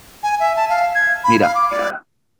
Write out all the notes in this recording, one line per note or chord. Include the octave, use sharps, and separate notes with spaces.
G#5
E5
A5
F5
G#6
B5
F5
D6
D5